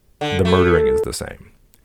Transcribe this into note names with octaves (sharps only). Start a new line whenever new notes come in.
D3
A3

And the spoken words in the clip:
The murdering is the same.